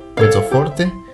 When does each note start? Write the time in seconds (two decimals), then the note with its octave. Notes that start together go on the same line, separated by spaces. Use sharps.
0.17 A4 C#5 F5
0.51 G4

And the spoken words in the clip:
mezzo forte,